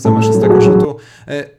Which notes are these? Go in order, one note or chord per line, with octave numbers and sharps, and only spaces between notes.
A2 A4
F#3
G#4
F#4
F#3